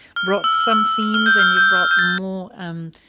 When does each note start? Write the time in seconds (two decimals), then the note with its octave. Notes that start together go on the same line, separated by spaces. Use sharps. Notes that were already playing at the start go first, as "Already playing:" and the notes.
0.16 F6
0.44 E6
0.72 E6
1.14 F6
1.26 G6
1.39 F6
1.57 G6
1.91 G6
1.99 A6